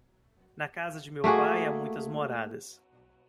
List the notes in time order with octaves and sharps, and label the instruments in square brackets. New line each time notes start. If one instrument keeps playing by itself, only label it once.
[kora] A3 A#3 F#4 G#4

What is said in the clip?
Na casa de meu pai há muitas moradas.